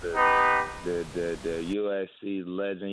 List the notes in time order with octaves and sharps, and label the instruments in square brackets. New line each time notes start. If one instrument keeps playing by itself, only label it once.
[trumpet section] B3 D#4 G4 B4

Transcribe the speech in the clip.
The the the the USC legend.